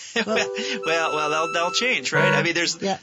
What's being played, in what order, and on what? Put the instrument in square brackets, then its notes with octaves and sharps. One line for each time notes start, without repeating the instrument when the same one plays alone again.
[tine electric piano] G4 B4
[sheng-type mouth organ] E6
[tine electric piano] D3 G3 [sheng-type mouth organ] A#4 B4 C#5